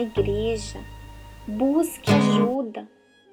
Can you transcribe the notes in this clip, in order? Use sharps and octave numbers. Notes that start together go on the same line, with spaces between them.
G#1
D3 G#3 B3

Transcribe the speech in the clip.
igreja, busque ajuda.